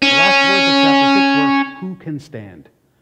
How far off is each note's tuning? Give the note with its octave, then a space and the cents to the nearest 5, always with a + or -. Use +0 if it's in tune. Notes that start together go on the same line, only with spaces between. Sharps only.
C#4 -5